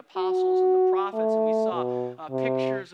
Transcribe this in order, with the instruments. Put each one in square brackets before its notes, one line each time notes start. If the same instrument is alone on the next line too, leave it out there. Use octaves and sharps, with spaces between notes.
[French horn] F#4
A3
B2
C3